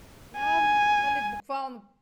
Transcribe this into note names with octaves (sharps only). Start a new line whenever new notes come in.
G#5